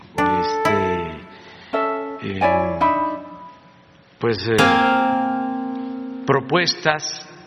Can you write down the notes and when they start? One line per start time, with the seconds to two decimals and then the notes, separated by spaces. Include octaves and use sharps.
0.18 D4 A4
0.65 E4
1.73 C#4 A4 E5
2.41 E4 C#5 D5 G#5
2.81 D4 D#4 E5 B5
4.58 A#3 C4 F5 G#5